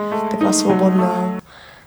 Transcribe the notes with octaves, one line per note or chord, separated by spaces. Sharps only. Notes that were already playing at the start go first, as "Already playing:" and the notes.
Already playing: G#3
A3
D#4
F#3
A3